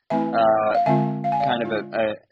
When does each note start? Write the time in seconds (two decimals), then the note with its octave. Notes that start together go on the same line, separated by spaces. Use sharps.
0.10 E3 A3 C4 E4 E5 G#5
0.75 F5
0.86 D3 G#3 C4 F4 E5 G#5
1.24 F5
1.32 G#5
1.40 D5 F5
1.62 G#3 D4 F4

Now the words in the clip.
uh, kind of a, a